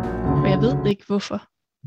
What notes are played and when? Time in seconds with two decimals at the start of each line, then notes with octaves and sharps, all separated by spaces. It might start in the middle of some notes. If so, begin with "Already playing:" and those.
Already playing: A#1 A#2 F#3
0.24 D2 C#3 F#3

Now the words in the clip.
Og jeg ved ikke hvorfor.